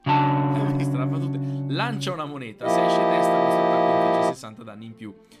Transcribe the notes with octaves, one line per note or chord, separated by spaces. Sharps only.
C#3 F#3 C#4 D4 A5
F3 A#3 E4 G4 D#5